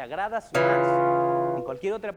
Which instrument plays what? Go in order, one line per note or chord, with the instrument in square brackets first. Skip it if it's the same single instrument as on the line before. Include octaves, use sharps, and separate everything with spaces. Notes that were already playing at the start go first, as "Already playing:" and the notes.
[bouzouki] C#3 E3 [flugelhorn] F4 [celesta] B4